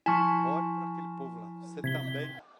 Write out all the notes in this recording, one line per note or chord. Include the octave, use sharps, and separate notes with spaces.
F3 E4 G#5 A5 C#6
C3 G#6 B6 G7